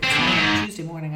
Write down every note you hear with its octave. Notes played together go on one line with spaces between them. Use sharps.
C4
D3
B2
F#3
G#2